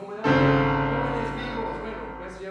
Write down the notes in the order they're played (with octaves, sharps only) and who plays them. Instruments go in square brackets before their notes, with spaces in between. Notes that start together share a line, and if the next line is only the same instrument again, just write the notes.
[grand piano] G#1 C#3 C4 A4